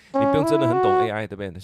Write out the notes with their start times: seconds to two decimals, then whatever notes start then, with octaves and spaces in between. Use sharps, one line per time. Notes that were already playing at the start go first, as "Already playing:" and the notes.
0.14 C#4
0.43 E4
0.73 F#4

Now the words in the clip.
你不用真的很懂 AI，对不对？